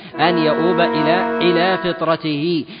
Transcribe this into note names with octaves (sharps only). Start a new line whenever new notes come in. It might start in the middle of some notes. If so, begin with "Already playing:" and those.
A#3 E4 F#4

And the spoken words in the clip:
أن يؤوب إلى إلى فطرته.